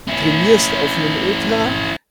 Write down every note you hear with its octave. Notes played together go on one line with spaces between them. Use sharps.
C#4 E4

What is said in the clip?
trainierst auf einen Ultra,